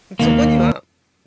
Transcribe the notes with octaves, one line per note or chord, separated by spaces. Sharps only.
D#2 D#3 A#3